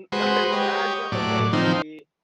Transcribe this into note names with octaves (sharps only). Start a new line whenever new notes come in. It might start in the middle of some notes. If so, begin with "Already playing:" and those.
G#3 F#4 B4 C5
G4 C#5 D#5
A2 F#3 D5
D#3 F3 C4 D#4